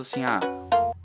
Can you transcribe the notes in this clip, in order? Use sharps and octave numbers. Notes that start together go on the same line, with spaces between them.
B3
C#3 F#3
C#4 F#4 B4
A3 A#3 F4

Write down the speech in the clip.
assim, ah,